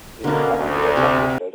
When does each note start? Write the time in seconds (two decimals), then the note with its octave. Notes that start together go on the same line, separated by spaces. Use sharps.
0.24 B2 D3 A#3 C#4
0.57 D2
0.97 C3